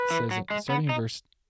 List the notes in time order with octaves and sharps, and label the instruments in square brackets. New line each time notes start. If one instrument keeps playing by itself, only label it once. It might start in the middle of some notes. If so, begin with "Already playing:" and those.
Already playing: [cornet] B4
[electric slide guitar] E3
F#3
G#3
B3
D#4